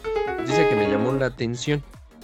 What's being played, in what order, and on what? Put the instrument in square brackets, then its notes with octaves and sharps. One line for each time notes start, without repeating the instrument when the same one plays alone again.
[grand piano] A4
G#4
F#4
E4
[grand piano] D#4 [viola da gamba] G#4
[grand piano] D#4
C#4
C4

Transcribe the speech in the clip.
noticia que me llamó la atención.